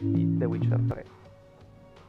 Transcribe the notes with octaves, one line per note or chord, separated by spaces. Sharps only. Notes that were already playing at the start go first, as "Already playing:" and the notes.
Already playing: G#2 C#4 E4
E3
A#2